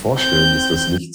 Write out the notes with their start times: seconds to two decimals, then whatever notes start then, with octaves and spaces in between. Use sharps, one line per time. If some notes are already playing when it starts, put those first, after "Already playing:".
0.16 C4 G6